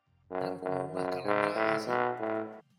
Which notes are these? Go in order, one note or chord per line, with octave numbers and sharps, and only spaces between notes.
F#2
F#2
F#2
G#2
A2
B2
A2